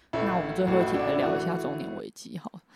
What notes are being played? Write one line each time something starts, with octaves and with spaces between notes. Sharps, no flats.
A1 A2 A3 E4
A1 A2 A3 F#4
E4
D4
E4
E3 A3 F#4